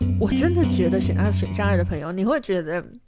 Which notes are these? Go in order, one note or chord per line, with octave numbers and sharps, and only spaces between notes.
F#2 B3
F#2
C4
F#2
F#2 B3
F#2
F#2
F#2
F#2
F#2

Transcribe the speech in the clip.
我真的觉得选到选项二的朋友，你会觉得。